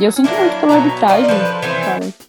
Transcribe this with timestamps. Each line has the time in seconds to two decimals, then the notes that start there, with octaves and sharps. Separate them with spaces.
0.24 F#3 A#3 D4 E4
0.69 B2 F#3 B3 A#5
1.09 F4 D5 D#5
1.28 F3 A4 B4
1.62 E3 B3 C4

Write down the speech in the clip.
E eu sinto muito pela arbitragem, cara